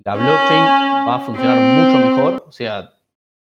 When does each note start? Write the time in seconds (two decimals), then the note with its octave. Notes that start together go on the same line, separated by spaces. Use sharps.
0.17 C#4
1.37 C4